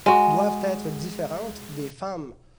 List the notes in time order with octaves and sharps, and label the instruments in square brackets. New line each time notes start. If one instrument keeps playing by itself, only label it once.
[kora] G#3 F#4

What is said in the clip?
être, différentes des femmes